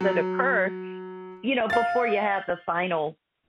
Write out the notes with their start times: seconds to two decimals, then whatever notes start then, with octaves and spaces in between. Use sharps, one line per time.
0.01 F#3
1.70 F5 A6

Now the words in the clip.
that occur, you know, before you have the final,